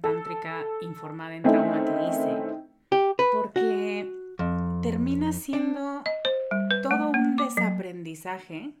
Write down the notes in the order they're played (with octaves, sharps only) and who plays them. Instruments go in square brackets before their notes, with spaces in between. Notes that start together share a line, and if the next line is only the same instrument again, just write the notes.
[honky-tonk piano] A4
D#3 A3 C4 C#4 D#4 E4
[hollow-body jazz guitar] G4
B4
F#4
F2
D4
[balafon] D#5
C5
G3
B4
A3
A#3
D6
F#3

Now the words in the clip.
tántrica informada en trauma que hice, porque termina siendo todo un desaprendizaje